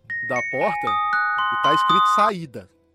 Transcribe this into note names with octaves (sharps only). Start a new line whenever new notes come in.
A#6
C#7
G#5
D#6
F#6
C6
C6
D#6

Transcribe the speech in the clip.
da porta e tá escrito saída.